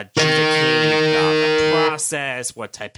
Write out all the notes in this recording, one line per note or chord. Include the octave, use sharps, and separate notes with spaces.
A#4 D#5